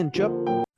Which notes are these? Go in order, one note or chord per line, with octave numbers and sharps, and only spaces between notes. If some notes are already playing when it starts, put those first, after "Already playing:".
Already playing: F#5
D3 F3 A#3
A#2 F#3 A#3 G5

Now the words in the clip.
une chop,